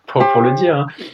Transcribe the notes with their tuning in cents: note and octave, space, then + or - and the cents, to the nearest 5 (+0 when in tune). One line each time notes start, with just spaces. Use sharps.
G4 +30 C5 +40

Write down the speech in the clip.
pour, pour, le dire. Hein.